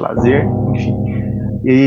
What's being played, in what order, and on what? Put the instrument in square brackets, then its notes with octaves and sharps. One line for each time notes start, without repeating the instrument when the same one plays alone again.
[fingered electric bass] D1 C2 G#2 B2